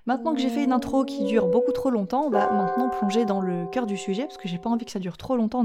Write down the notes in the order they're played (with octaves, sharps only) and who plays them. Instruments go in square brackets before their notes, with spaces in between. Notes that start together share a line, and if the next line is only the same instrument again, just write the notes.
[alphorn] A#3
C#4
B4
[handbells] G4 C5 F#5 C6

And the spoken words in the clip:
Maintenant que j'ai fait une intro qui dure beaucoup trop longtemps, on va maintenant plonger dans le cœur du sujet, parce que j'ai pas envie que ça dure trop longtemps